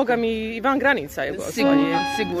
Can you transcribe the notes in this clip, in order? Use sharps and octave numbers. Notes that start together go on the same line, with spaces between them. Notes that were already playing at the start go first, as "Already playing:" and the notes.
C#4
G#5